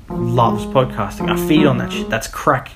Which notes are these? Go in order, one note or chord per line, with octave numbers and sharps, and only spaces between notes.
F3
G#3
F3
F#3
G#3